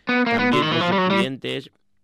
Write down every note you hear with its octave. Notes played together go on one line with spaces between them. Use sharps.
B3
A#3
B3
D3
D#3
E3
F3
G3
F#3
G3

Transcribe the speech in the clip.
también con sus clientes